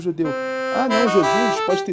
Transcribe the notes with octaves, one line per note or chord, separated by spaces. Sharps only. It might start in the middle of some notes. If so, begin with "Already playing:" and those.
C4
C4 E4
D#4 F#4
E4 G4
A4
G4